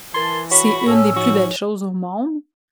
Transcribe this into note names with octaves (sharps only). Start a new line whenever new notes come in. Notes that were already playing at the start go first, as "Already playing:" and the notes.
E3 A#4 A5 C6 G#6
F#4 C#5 B5
A2 C#4 A4 A5 E6
F3 C#4 D#4 F#4